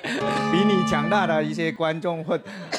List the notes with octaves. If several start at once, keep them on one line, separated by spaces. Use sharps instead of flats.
D2 G#4 D5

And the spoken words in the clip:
比你强大的一些观众或